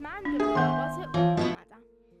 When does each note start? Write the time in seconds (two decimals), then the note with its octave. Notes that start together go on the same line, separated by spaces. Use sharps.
0.25 D4
0.40 E3 G#4
0.55 D#3 B3 F#5 C6 G6
1.14 E3 F3 F4 C#5
1.37 B2 F3 B3 E4 B4